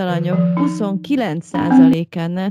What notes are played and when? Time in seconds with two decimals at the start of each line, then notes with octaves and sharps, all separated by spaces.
0.09 D#3
0.33 F3
0.57 D#4
1.54 D4
1.71 C4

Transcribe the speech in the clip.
alanyok 29%-ánál,